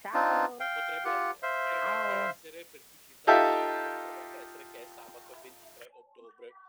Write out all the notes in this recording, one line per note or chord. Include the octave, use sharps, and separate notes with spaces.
C4 D4 D#4 F4
F5 G5
F4 G4 F#5
C5 E5 F5
D#4 F4 G4 A4 E5 G5